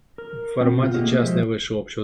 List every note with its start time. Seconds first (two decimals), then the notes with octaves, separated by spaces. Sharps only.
0.18 A#4
0.61 B3 C4
0.79 B2 F4
0.94 A3 A#3 G4 G#4 C#5 D#5
1.23 F3 G#3 C5 E5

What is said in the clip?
в формате частное высшее общего?